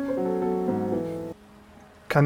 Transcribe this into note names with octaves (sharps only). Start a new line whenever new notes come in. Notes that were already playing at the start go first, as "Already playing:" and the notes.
Already playing: C#4 C#5
C5
F#3
A4
F#3 A4
G#2
E3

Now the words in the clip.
Kann